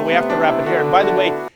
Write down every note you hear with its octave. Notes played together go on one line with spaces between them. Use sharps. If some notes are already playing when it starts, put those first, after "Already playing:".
Already playing: C3 A3
B3
D4
E4
D3 F#4
F#4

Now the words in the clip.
know we have to wrap it here and by the way